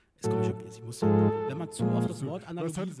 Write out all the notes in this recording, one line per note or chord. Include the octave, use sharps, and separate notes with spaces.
A2 F#3 A4
G#2 F3 G#3 A4
A#2 F3 G#3